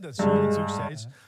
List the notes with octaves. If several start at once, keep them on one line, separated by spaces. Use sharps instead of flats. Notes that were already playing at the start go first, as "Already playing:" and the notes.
G2 G#3